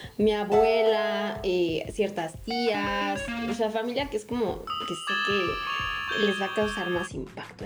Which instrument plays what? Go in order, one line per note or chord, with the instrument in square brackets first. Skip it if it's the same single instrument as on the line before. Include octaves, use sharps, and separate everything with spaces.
[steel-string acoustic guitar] G#4 A4 E5 F#5 A5
[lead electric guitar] F#5
D4
C5
D4
C#5
A#3
[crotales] D#6 E6
D6 G#6 A6 E7 F#7 G7
D6 D7
C#6 D6 F7
C#6 G6 G#6 G7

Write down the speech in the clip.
mi abuela, eh, ciertas tías, o sea, familia que es como que sé que les va a causar más impacto.